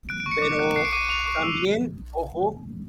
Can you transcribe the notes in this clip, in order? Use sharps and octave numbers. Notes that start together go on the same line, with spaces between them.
F#6 D7
D7
C#6
C#7
D6
F#6
F#6 C7
D7
D6 D#7
C#6 F7
C#6
E6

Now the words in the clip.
pero también, ojo,